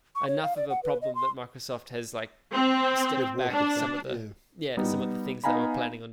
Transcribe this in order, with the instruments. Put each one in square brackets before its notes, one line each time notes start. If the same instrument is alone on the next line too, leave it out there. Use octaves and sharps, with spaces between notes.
[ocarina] C#6
C#5
F5
D5
F#5
B4
D#5
C6
[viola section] C4
D4
[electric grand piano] G3 B3 D#4
B3 D#4 F5 G#5 A#5 B5